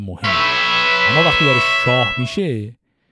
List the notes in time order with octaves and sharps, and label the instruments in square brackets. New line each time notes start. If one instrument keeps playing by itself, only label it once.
[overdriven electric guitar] B4 C#5 [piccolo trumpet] E5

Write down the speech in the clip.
مهمه. اما وقتی داره شاه میشه